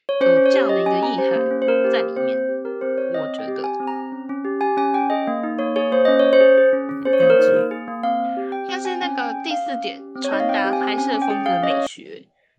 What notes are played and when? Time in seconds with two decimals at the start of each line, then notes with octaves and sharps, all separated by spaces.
0.09 C#5
0.21 C#4 C5
0.37 C#4
0.46 C#5
0.54 G4
0.69 G4 D#5
0.86 C#4 G#5
1.03 C#4 A#5
1.18 G4 C5
1.35 A#3
1.51 C#4
1.62 C5
1.67 A#3 A#4
1.84 G4
2.00 A#3
2.16 C4 C5
2.33 C4
2.49 G4
2.65 G4 A#4
2.81 C4 C5
2.98 C4 C#5
3.14 C4 D#5
3.30 C4
3.39 G5
3.47 G4
3.63 G4 G#5
3.80 C4
3.87 A#5
3.95 C4
4.12 C#4
4.29 C#4
4.45 G4
4.61 G4 G#5
4.77 C#4 G#5
4.93 C#4 G5
5.10 G#4 D#5
5.27 A#3
5.43 D#4
5.59 A#3 C#5
5.76 G#4 C#5
5.92 A#3 C5
6.05 C#4 D#5
6.19 C#5
6.25 C#4
6.33 C5
6.40 G#4
6.58 G#4
6.73 C#4
6.89 C#4
7.05 G#4 C5
7.13 C#5
7.20 A#3 C5
7.30 A#4
7.39 D#4
7.55 A#3
7.71 G#4
7.88 A#3
8.03 C4 F5
8.20 C4
8.37 G4
8.52 G4 G5
8.69 C4 G5
8.85 C4 G#5
9.02 C#4 G#5
9.17 C#4 G5
9.35 G#4
9.50 G#4 F5
9.66 C#4
9.83 C#4
9.99 G4
10.15 C4
10.24 C#5
10.32 D#4 D#5
10.40 F5
10.49 C4 G5
10.64 G4
10.73 G#5
10.81 C4
10.98 C#4 G#5
11.14 C#4
11.22 G5
11.30 G#4
11.46 G#4 F5
11.63 C#4 D#5
11.70 C#5